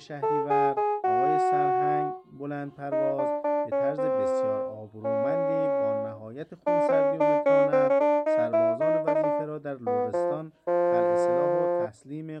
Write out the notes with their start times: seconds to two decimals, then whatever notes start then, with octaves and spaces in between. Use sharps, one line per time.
0.23 A4
0.50 G#4
0.77 G#4
1.04 F#4
2.92 D#4
3.18 D4
3.44 D4
3.72 C#4
3.98 C4
5.05 C#4
6.66 D4
6.89 C4
6.92 C#4
7.20 D4
7.46 C#4
7.73 C4
7.89 C#4
8.00 D4
8.26 D#4
8.53 E4
8.81 D#4
9.07 D4
9.15 D#4
9.23 D4
9.87 B3
10.13 F3
10.67 F3